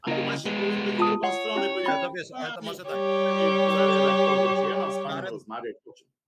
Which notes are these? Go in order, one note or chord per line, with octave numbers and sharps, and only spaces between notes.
C#3 A#3 E4 D#5
G#3 B3
F4 A5 D#6
C#5 F#5
C#4 E4 G4
C#4 B5
G3 G4 C#5